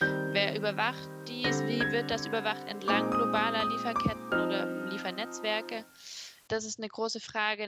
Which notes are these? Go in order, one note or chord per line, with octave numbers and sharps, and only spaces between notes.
D#3 G3 C4 G6
D3 G3 C4 A#6
G#6
A#2 G#3 C4 D#4 D6
D#6
D#6
D#6
D6
F3 C4 D#4 F6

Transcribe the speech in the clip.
wer überwacht dies, wie wird das überwacht entlang globaler Lieferketten oder Liefernetzwerke? Das ist eine große Frage.